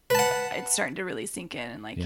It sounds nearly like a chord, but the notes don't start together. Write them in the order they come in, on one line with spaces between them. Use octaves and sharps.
B4 A5 F#5